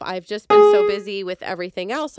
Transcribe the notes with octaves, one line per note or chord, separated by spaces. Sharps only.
G#4